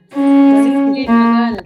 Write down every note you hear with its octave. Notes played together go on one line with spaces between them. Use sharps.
C#4
A#3